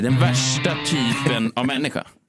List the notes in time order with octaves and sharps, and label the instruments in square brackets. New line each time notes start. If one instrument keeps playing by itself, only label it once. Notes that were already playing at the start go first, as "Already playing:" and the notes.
[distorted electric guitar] C3
B2
B2
C3
D3
C#3
D3
C3
C#3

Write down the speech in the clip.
Den värsta typen av människa.